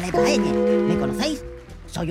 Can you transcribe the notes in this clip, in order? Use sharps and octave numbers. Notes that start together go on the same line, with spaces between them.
G#3 F4 B4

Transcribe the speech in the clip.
letra ñ. ¿Me conocéis? Soy